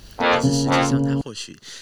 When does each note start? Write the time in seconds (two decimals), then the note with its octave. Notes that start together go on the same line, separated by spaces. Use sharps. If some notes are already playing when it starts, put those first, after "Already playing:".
0.19 F2 A#3
0.43 C#3
0.66 F2 A#3
0.91 C#3